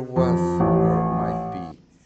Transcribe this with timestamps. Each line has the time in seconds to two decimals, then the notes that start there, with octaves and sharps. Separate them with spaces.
0.16 F2
0.60 A1